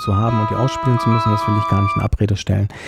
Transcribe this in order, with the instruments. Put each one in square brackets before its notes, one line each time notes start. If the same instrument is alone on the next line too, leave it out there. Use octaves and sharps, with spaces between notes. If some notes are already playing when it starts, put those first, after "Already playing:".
Already playing: [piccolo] D#6
[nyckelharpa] E4
E4
[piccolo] D#6
D6
E6
D#6
D6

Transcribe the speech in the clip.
zu haben und die ausspielen zu müssen. Das will ich gar nicht in Abrede stellen.